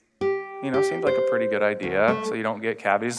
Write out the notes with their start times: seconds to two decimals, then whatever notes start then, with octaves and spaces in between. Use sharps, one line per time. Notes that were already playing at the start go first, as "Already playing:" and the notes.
0.21 G4
0.74 G4
1.07 C5
1.83 D2
2.08 A3